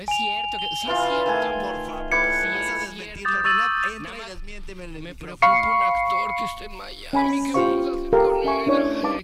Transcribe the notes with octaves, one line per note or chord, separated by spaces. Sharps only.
G#5 F7
G7
E3 F4 F5
D#3 A3 G#5
A2 B4 D6 G#6 C#7
D6 D#6 G6 A6
C#6 E6 A6 D#7 F#7
F5 B5 C#6 C7 C#7
C#4 G#5 B5
F4 G4 C5 F5 C#6
G4 A4 A#4 F5 A5
C#4 E5 G#5 C#6
C#4 D4 E4 C#5
D#4 B4 F5 A5 D6